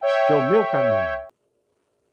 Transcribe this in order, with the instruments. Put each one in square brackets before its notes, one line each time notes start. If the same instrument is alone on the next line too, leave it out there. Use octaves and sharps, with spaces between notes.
[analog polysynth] C#5 E5 G5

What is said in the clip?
que é o meu caminho